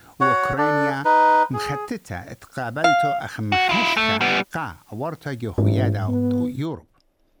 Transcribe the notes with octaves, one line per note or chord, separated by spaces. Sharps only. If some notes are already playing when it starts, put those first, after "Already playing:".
F#4 C#5 F#5
D4 A4 D5
D#4 B4
G#4
F5
F#4
E4 F4
A3
G3 B3
A1 G#2
B3